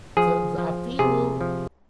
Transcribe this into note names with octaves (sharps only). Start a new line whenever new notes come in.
F3 G#4
F3
C3 G#4
F3